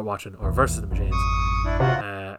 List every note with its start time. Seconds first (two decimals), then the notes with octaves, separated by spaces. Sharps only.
0.42 A#1 E2
0.91 G#1 F2
1.12 C#6 D#6
1.65 D4 E4
1.80 C3 F4 F#4 F#5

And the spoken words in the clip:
watching, or Versus the Machines. Uh,